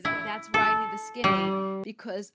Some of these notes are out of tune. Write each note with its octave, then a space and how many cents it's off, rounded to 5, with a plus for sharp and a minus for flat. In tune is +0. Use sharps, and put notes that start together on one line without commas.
E4 +5
A4 -15
G3 -30